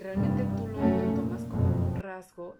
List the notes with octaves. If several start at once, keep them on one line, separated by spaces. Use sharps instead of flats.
F1 G2 G3
F1 F#3 A3 C#4
A#2
F#1 F2 B2